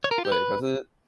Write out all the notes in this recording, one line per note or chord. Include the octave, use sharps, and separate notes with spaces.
C#5
A#4
F4
G4
B4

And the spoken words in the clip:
对，可是